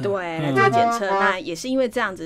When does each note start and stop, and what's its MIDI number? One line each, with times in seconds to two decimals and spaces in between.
0.56 0.67 67
0.72 0.97 58
1.08 1.30 55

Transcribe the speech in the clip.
对，来做检测，那也是因为这样子。